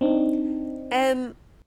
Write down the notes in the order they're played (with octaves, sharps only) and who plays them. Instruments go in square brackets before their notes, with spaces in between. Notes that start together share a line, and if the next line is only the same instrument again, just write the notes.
[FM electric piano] C4 D4 D#4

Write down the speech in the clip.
en